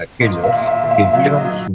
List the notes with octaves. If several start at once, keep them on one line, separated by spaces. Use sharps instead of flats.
A#2 D#5
E5
A#2
E5
A#2
E5
F#3 E5
D#5
F#3